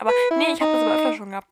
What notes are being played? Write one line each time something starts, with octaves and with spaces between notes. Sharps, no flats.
B4
E4
D#4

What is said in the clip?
Aber nee, ich habe das aber öfter schon gehabt.